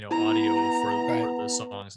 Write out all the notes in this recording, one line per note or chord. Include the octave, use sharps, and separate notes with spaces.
B3 E4 A#5